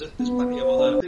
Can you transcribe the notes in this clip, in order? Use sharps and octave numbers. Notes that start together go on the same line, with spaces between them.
B3
C5
D4